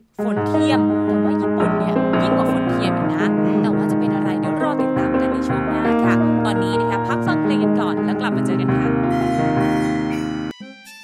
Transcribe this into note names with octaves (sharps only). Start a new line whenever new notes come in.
G#3
G#2
D#4
G#2
G#3
G#3
D#4
G#3
A#1
A#1
C4
A#1
C4
C4
A#2
F3
D#3
G#3
D#3
G#3
D#3
D#3
D#3
D#3
D#3
C4
C4
D#2
C4
C4
D#2
D#4
A#3
A#2
D#4
A#3
A#4
A#4
A#4
A#2
D#3
G#3
G#3
G#3
G#3
G#3
C3
C3
D#2
A#3
F4
F4
D#3
D#2